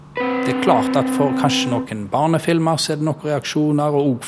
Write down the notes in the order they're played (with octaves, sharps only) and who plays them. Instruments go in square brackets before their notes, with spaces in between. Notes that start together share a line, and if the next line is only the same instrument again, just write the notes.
[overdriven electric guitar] C4 B4